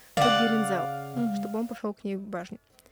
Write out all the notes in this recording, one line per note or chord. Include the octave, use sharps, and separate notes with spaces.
C#3 D5 F5 F#5